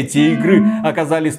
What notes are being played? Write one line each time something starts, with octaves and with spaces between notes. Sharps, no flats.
A#3
A3
G#3
A3